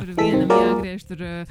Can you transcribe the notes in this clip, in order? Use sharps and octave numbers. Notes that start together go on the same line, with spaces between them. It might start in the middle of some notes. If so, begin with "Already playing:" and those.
E3 G#3 A4 B6
C3 D#3 C4
F#3 A#3 F4 G#4 A#4 D5